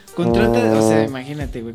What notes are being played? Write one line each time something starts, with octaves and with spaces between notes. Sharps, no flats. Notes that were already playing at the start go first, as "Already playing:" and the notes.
A#2
A2